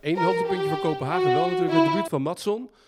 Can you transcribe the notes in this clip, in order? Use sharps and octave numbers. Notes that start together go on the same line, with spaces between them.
A#4
G4
F#4
E4